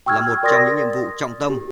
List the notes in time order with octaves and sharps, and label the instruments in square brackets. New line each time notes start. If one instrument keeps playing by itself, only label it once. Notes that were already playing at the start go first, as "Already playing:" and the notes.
[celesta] G5 C#6 E6 F6 G#6
A#4 D5 C6 D#6 A6 A#6
G4